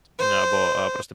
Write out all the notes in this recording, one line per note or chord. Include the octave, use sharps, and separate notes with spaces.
C5